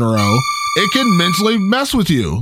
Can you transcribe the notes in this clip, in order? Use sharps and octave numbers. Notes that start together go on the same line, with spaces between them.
D6 C#7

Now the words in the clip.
a row. It can mentally mess with you.